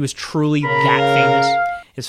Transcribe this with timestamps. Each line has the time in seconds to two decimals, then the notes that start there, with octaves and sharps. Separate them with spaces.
0.63 C#3 A#4 B5
0.98 F5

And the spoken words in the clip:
was truly that famous? It's